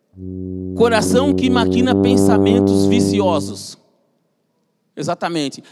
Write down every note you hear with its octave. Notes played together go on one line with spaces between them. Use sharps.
F#2
F#2
F#2
G2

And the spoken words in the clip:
coração que maquina pensamentos viciosos. Exatamente.